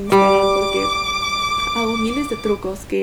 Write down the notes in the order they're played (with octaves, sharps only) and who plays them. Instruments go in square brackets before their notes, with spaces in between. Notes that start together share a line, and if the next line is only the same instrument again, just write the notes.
[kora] G3 [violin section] D6